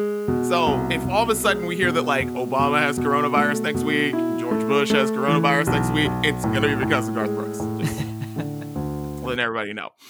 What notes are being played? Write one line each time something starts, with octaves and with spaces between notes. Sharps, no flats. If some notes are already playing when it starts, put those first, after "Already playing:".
Already playing: G#3
B2
C2
B2
G#3
B2
B2
B2
B2
A3
B2
E4
A3
A3
E3
B1
B1
A2
A2
G#3
A2
A2
D3
D2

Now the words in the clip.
So if all of a sudden we hear that like Obama has coronavirus next week and George Bush has coronavirus next week, it's gonna be because of Garth Brooks. Just letting everybody know.